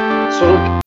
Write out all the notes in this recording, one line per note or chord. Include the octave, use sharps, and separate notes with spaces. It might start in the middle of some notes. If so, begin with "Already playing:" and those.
Already playing: A3 G4
D4
F2